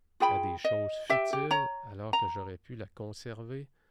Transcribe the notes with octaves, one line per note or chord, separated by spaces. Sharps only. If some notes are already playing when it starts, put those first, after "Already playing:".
F4 G#4 G5 B5
D#5
G4 E5
G4
C#5 A#5
A#5